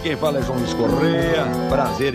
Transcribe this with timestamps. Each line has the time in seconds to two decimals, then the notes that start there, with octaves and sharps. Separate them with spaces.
0.21 E3 B3
0.37 C#5
0.52 B3
0.68 E4
0.83 E3 C#4
0.98 A4
1.14 C#3 E5
1.25 C#3
1.30 E3 F#4
1.45 E3 B3
1.61 C#5
1.77 A5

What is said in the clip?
quem fala é João Luiz Correia. Prazer